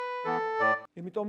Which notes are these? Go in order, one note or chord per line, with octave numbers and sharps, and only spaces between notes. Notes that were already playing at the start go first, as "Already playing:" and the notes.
Already playing: B4
E3 B3 A4
A2 D5